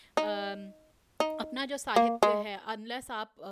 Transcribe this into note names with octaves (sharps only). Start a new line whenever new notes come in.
D#4
D#4
A#3
G#3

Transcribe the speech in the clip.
आ, अपना जो साहित्य है अनलेस आप